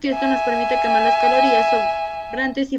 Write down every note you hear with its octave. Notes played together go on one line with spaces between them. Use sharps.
E5 G#5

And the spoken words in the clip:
que esto nos permite quemar las calorías sobrantes y